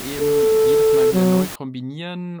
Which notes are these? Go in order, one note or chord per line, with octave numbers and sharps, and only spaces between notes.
A4
F#3